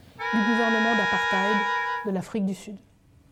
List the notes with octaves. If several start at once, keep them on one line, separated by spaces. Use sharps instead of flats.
A#4 B4 G#5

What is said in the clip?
du gouvernement d'apartheid de l'Afrique du Sud,